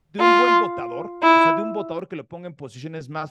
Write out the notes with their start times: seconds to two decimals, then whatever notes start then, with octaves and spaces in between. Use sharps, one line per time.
0.20 F4
1.23 E4